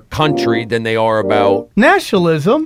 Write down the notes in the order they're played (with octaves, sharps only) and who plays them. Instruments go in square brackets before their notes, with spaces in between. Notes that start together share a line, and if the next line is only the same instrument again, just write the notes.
[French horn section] B2 G3 A#3 C#4 F4
A#3 D4 G4 A#4 D5